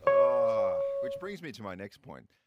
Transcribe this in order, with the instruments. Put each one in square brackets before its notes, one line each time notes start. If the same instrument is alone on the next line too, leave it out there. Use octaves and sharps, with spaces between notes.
[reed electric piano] C#5